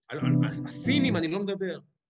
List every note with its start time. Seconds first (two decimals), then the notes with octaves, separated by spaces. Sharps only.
0.22 C3 E3 B3 D4
0.85 A2 F3 G#3 B3 E4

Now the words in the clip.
הסינים, אני לא מדבר.